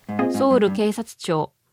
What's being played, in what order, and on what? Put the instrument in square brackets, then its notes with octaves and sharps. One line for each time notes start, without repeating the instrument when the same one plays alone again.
[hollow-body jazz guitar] G#2
[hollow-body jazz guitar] A#2 [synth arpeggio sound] C4 F4 G#4 D#5
[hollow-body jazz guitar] G#2
G2
G2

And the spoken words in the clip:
ソウル警察庁、